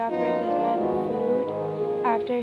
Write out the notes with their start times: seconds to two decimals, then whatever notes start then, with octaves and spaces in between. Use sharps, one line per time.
0.09 F#2 F3 B3 D#4 F4
0.43 G#2 F3 A#3 D4
0.77 F2 D#3 G#3 B3 D#4 F#4
1.10 B2 G#3 D#4 B4
1.44 G#2 D#3 G#3
1.77 F2 F3 A#3 G#4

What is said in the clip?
offering this man food after